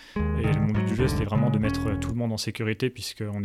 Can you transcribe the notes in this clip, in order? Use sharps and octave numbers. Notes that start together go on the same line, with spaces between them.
D#2 G#3
C2 B2 D3 D#3
G#2 E3 F#3
F1 C2 G#2 D3
C#3 G#3
E1 C#4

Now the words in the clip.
Et mon but du jeu, c'était vraiment de mettre tout le monde en sécurité, puisqu'on